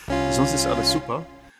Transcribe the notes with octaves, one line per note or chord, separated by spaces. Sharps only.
C2 C#4 F4